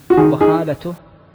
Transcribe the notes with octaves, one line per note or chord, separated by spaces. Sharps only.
F#4
D#3 G#4
D#4 G#4